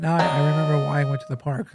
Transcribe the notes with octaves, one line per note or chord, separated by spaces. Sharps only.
F#3 D4 D#5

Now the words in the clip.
Now I, remember why I went to the park.